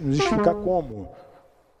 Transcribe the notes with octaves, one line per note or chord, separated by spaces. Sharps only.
G4
F4
A3
G#3